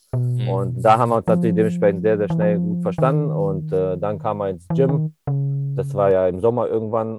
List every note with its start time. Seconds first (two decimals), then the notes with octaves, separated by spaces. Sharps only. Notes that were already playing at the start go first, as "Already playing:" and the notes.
0.13 B2
1.28 F3
2.30 E3
2.42 F3
2.98 D#3
4.70 E3
4.89 D#3
5.27 C#3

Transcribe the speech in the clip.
Mhm. Und da haben wir uns natürlich dementsprechend sehr, sehr schnell gut verstanden. Und äh, dann kam er ins Gym. Das war ja im Sommer irgendwann.